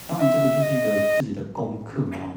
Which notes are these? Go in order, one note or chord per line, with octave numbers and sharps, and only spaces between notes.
E5
D#5